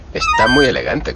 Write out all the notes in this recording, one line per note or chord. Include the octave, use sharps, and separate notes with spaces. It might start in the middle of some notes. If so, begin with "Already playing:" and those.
E6
D#6
A#5
B5
G6